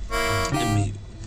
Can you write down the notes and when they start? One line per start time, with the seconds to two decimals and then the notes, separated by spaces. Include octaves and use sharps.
0.11 A#3 E4 C#5
0.52 C#3 D#4 G4 F5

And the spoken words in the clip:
Let me